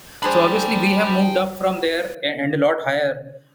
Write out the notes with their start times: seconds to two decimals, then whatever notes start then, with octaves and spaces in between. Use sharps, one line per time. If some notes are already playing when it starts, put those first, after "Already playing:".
0.23 D4 G#4 C5 G5 B5